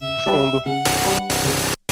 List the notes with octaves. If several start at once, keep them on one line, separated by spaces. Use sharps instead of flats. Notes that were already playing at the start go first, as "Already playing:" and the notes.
Already playing: C#3 E5
G3 D4 G4 B4
C#3 F#5
G3 D4 G4 B4
C#3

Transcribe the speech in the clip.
Fundo.